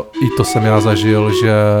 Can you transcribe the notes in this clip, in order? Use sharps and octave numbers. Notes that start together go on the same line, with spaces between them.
E4
G4
F#5
A4
E4
E4
E4
F#4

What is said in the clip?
i to jsem já zažil, že